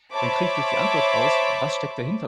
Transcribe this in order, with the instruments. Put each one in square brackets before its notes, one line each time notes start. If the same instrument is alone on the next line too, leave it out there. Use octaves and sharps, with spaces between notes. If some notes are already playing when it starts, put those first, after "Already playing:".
[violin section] C5 C#5 E5 A5 B5 D6